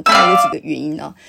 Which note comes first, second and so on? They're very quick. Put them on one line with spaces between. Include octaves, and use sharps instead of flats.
E6 B5 D5 F5